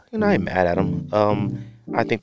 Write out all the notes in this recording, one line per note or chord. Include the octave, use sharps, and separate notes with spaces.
G2 E3 G3
G1 F2 D3 A3
C2 A#2 G3 D4
E3 A3 D4 G4